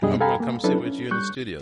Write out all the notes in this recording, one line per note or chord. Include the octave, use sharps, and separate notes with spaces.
F#2 B2 G3 D4 G#4 D#5
A4 F5 G5 G#5 A#5 B5
A#3
F#3 C#4 D4 E4 A4 B4
C#4
G3 C#6 F#6 G6